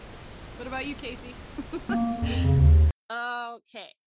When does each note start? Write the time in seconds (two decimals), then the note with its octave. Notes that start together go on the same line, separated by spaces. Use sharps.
1.89 A#3
2.22 F2
2.44 C#3
2.57 D#2